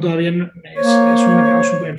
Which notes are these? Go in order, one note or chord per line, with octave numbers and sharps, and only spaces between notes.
A#3 C5 C#5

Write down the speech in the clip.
todavía es, un mercado súper